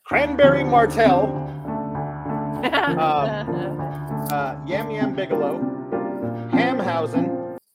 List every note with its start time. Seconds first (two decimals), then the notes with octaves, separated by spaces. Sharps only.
0.11 D#2
0.42 D3 F3 C4 G4
0.73 D#2
1.03 D3 F3 C4 G4
1.35 D2
1.65 D3 A3
1.95 D2
2.25 D3 A3
2.56 D2
2.87 D3 F3 A#3 F4
3.18 D2
3.47 D3 F3 A#3 F4
3.79 D2
4.09 D3 A3
4.39 D2
4.70 D3 A3
5.01 C3
5.31 G3 A#3 D4 F4
5.61 C3
5.92 G3 A#3 D4 F4
6.22 A#2
6.53 F3 C4 F4
6.84 A#2
7.14 F3 C4 F4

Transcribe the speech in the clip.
Cranberry Martell. Um, uh, Yam Yam Bigelow, Hamhausen,